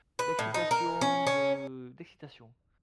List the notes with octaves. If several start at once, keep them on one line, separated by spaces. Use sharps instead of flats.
B4
A2
D#4
A#4
C#4
C#4